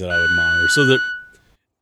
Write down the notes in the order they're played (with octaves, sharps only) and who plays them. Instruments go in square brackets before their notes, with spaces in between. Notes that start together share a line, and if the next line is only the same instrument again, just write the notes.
[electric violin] F#6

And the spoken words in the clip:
that I would monitor. So there